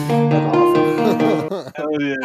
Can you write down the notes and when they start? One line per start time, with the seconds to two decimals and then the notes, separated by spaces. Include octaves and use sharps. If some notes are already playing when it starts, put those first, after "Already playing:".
Already playing: D3
0.10 A#3
0.31 D#3
0.53 F4
0.75 D#3
0.98 A#3
1.20 D#3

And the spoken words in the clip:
That's awesome. Hell yeah, dude.